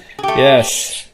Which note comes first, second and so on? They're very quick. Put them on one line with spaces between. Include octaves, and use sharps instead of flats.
G#4 G4 A3